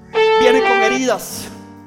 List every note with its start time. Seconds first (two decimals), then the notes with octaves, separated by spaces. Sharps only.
0.13 A4
0.60 G4